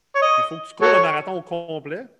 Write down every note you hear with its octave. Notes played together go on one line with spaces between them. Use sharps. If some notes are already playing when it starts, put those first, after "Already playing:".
C#5
D#5
F#4 A4 C#5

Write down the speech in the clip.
Puis il faut que tu cours le marathon au complet.